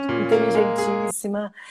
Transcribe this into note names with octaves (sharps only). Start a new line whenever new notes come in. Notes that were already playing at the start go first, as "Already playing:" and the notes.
Already playing: C#4
A#2
A#3
G#3
G#4